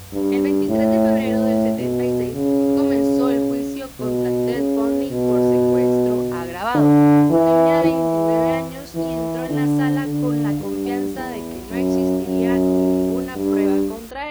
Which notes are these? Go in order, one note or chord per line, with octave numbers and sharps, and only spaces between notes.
G2
A2
A2
B2
C#3
B2
C#3
B2
D3
E3
E3
E3
D3
D3
G2
E2
F#2
F#2
G2